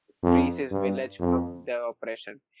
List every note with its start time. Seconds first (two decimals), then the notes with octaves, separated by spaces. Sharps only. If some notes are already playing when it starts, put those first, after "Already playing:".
0.23 F2
0.71 G2
1.20 F2